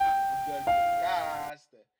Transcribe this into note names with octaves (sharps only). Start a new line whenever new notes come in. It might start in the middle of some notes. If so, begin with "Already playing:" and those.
Already playing: G5
F5